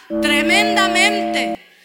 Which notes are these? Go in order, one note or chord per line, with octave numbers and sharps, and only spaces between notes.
A3 E4 D5
F5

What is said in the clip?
tremendamente.